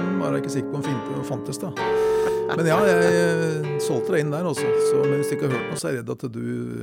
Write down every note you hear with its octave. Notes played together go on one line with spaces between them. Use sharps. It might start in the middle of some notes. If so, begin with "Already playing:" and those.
Already playing: A#2 F3 G#3 C#4
A#2 F3 G#3 D4
A#2 F#3 A3 G4
A#2 F#3 A3
D3 G3
D3 G3 C#5
C#5
A#2 G3 D5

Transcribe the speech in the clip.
var jeg ikke sikker på om fantes, da. Men ja, jeg eh, solgte deg inn der også. Men hvis du ikke har hørt noe, så er jeg redd at du